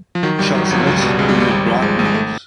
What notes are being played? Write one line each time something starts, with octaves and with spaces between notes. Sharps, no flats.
F3
D#3 F#3
G1 G3
D#3 F#3
F#3
G1
F3
C#2 F#3
G3
B2
G3
C#2 G#3
G3
C#2
G3
G#1 G3
F3
G#1 G#3
G#1
G#3
A3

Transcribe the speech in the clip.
shots at it when it brightened.